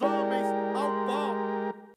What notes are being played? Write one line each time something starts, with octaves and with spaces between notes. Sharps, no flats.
G#3 E4 G4 A#4 D5 G5
C6